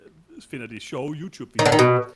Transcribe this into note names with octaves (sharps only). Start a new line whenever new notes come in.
D#3
D3
D#3
B2